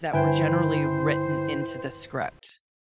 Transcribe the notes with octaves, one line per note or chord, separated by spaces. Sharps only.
G2 D3 E4 B4 C5 G5 G#5